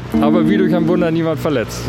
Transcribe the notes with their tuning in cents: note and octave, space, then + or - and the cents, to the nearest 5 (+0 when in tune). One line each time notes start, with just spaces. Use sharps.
A3 +40 D#4 +0